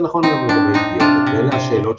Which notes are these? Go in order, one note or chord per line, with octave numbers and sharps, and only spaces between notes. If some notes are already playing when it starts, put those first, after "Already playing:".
C4 D#4
A2 D4
C4 D#4
C3 D4 F4
C3
C3